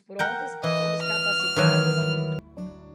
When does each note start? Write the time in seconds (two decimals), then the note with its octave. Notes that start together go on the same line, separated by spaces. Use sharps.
0.19 A#4 F#5 G5
0.63 E3 D#5
1.03 F6
1.56 D#3 E3 F#3